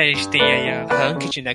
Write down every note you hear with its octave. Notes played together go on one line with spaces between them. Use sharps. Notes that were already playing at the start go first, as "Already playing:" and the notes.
G2
A3 B4 D5
E3
B3 B4 D5
C#3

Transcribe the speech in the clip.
A gente tem aí a Ranked, né?